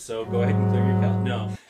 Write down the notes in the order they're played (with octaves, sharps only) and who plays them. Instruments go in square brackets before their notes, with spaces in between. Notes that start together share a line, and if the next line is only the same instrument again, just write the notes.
[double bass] G#2 F#3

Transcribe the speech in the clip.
So go ahead and clear your calendar. No,